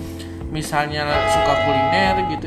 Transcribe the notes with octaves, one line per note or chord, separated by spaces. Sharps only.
G#4 E5